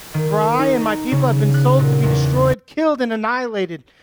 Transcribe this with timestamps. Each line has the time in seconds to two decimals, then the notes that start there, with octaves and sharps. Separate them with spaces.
0.14 D#3
0.59 D#4
1.11 C#3
1.54 F#6
1.78 A#2
2.03 E2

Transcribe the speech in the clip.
For I and my people have been sold to be destroyed, killed, and annihilated.